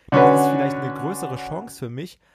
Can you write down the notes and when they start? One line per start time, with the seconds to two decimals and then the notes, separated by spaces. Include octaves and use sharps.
0.12 D3 C#4 F#4 B4